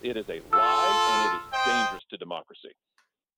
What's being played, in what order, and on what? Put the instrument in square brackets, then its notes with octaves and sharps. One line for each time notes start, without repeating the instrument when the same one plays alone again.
[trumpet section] F4 A4 [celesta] E6
[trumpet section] C5 D#5 G5